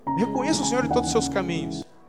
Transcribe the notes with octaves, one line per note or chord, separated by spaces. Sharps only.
C#3 A#5
G#3
G#5
E3
C#3 G#5
D#2
F#5
E3
C#3
G#3
E3